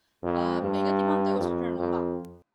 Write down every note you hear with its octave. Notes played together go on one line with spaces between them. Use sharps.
F2
G2
F2
F2